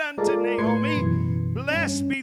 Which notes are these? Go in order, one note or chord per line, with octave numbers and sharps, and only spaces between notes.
G#3 F4 A4 A#4 D5
A2 B4 C6 G#6 C7 C#7
F#2 B2 E3
G2 C#4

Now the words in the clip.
unto Naomi, Blessed be